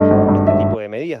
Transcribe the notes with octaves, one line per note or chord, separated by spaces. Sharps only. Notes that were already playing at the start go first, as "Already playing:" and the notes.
Already playing: G2 A3 D#5
G#1
G2
G#1 E5